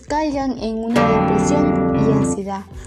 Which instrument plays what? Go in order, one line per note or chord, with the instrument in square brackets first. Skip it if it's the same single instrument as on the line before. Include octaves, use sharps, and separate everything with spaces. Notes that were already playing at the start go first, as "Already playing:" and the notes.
[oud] F2 D3 G3 [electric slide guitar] F#3 A#3 D4
[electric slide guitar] C#3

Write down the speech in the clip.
caigan en una depresión y ansiedad,